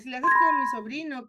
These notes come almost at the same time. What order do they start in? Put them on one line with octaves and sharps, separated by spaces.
C6 G#6 A#6 B5